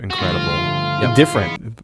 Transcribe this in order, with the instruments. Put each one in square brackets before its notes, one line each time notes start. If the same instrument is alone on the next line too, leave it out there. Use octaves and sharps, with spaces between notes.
[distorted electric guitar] F#4
[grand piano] G2 D3 F3 A3 [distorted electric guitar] F4
[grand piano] G2 D3 F3 A3
G#2 E3 G#3
[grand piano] E3 G#3 [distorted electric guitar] B3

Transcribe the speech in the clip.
incredible. Yep. Different